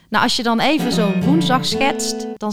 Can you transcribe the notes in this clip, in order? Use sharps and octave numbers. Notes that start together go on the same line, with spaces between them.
A#3 B3 C#4 D#4 G#4
F3 G3 F4 A#4 D#5
D3 F3 G3
A3 B3